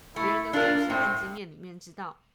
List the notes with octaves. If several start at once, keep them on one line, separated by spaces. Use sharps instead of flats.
A3 E4
D4 F4 A#4
A2 C4